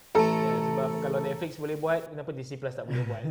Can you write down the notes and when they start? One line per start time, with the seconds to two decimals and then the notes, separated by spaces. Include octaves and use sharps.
0.15 A1 A3 A4 A#5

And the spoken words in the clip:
Ya, sebab kalau Netflix boleh buat, kenapa Disney Plus tak boleh buat?